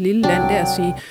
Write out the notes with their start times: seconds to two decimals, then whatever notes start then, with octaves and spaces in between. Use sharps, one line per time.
0.23 C2 F#3 D4 G5